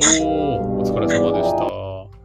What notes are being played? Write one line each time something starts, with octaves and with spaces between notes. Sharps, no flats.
F#1 F#3 G4 A4 B4 F5
G2 B2
E2 B3 D5
A1 F3 D#4 E5 G5 G#5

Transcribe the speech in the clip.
おお、お疲れ様でした。